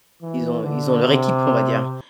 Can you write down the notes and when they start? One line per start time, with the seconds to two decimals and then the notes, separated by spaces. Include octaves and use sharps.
0.22 E3
0.62 D3
1.04 C3